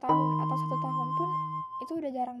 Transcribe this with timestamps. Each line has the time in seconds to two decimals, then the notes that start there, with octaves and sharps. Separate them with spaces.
0.09 D#3 B5 C6